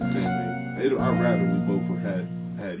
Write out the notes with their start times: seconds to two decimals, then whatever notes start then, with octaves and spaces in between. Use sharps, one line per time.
0.01 C3 F#3 A#3 F5
0.26 F#5
0.99 A#2 F3 A#3 F5
1.08 D#5
1.17 F5